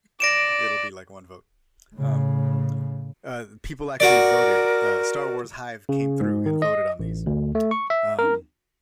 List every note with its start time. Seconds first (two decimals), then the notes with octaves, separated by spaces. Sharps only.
0.20 D5 A#6 D7 E7
1.96 A2 C#3
4.00 F#4 A#4 D5
5.89 C#3
6.21 G#2
6.46 D#3
6.62 D#5
6.99 A1
7.26 D2
7.55 A3
7.71 C#6
7.90 E5
8.19 A#4